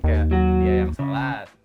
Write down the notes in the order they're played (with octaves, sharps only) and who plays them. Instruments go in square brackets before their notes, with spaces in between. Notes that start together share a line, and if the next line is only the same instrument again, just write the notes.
[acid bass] D#2
[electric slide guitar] F#3 F#4
C#3